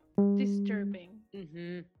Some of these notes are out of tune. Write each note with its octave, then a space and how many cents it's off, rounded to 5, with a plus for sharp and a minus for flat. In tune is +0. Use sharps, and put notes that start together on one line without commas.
G3 +40